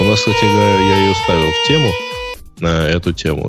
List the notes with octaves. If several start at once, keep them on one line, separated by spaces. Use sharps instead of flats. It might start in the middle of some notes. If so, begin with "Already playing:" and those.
Already playing: B4
A#4
A4
A#4
B4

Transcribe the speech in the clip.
У нас, кстати говоря, я ее ставил в тему, на эту тему.